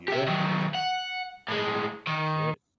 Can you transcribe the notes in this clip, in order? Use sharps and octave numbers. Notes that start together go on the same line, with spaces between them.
G4 E5
D#3 F#3
F#5
A2 G#3
D#3